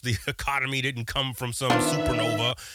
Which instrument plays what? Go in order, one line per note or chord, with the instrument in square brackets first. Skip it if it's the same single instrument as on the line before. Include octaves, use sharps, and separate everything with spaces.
[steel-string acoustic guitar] D#3 B3 [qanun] D4 [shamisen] F4 C5 F5 [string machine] E5